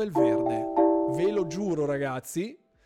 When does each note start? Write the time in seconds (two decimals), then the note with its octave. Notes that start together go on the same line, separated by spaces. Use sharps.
0.15 E4 G4 D5 F5 A5
0.46 E5 G5
0.77 E4 G4 D5 F5 A5